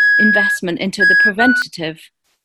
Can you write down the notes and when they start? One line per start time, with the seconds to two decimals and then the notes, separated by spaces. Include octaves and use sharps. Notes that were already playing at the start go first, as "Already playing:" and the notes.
Already playing: G#6
1.00 G#6
1.40 F#6